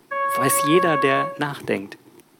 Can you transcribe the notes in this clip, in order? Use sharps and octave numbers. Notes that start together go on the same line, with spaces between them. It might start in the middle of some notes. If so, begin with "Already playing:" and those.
C#5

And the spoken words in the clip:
weiß jeder, der nachdenkt.